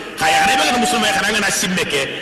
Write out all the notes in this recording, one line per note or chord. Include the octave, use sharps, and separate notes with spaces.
G5
F#5
G5